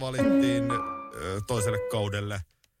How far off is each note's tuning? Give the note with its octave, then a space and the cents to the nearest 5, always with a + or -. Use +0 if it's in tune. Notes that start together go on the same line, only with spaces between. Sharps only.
C#4 -15
D6 +5
B4 +15